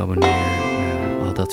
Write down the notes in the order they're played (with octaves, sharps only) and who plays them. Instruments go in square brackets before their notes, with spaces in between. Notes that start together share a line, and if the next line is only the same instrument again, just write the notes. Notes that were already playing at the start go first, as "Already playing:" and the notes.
[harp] F2 F5 [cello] B3 C5 [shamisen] D#4 F#4
[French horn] C3 [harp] D6
[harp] A#2 E4 [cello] A3